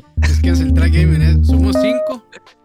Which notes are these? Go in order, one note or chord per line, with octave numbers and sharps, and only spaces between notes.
D#2
C4
D#2
D#3
D#2
C4
D#5